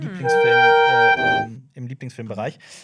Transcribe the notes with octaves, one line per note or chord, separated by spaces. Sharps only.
A#4 G5
G#1 E2 C3 G5